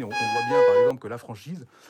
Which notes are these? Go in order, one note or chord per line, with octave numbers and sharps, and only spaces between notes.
G#5
B4